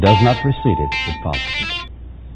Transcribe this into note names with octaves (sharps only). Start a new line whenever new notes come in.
A#3 A5
C4
C4
C4
D4
E4
F4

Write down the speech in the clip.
does not precede it, it follows it.